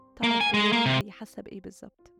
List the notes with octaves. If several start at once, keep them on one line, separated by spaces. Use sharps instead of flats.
A#3
G#5
G#3
A#3
C3